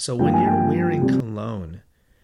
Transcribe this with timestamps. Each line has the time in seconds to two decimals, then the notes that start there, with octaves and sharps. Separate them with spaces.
0.19 G2 F3 A#3 F4 G5
0.34 G#5
0.46 G5
1.02 C3 G3